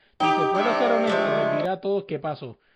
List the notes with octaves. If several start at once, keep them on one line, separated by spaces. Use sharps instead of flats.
D#4 G4 G5
G2 C3 E5
F3 G#3 A3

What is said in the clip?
Dice: Puedo ser honesto, les diré a todos qué pasó.